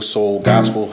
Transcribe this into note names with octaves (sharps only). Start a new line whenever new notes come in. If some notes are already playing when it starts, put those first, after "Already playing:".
B2 F#3 A3 C#4 E4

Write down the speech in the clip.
soul. Gospel